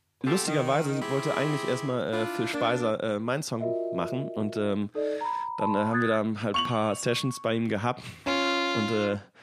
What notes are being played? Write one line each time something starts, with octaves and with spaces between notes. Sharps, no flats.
G#3 B3 C4 F4 G4 A4
D#3
C4 E4 G4 G#4
D4 E4 F4
A#3 D4
F4 F#4 A#4 D#5 E5
D#4 A4 D5 D#5
A#5 B5
A5 B5 C6
D#6 F#6 G#6 A6
C#6 F7 F#7
C#4 F4